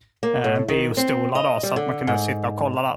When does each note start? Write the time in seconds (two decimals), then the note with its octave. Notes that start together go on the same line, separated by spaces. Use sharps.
0.23 A#3
0.44 A2
0.68 D#3
0.97 C4
1.35 D#5
1.63 G3
1.76 D3
2.07 G#2